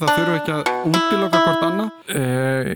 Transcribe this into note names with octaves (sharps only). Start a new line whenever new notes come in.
D4
B2
E4
E4